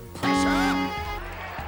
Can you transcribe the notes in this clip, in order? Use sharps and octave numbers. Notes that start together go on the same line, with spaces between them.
F#3 C#4 G#4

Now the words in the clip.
pressure.